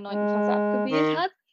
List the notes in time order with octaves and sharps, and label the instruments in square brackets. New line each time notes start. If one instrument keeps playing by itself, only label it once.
[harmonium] G#3
[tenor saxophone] D#3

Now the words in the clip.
neunten Klasse abgewählt hat,